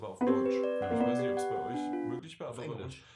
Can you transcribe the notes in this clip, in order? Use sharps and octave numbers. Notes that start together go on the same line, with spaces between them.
B3
C4 G4
B4
D5
F#5
A#3
B3 D5
G4
F#5
F#5
D4
F4